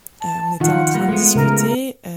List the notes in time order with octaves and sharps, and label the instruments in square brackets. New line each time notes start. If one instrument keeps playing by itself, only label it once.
[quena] A5
[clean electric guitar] D#3 F3 [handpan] F4 [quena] F#5
[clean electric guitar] G3 A#3
[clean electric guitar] G#3 B3 [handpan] A3
[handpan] C#3 [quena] A#4